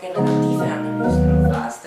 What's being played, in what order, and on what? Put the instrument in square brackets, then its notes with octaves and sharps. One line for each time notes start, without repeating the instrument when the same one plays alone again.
[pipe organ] C#3 F3 G#3 B3 D#4 G#4
B2 G#3 A#3 D#4 A#4
D#2 D#3 F#3 A#3 B3 B4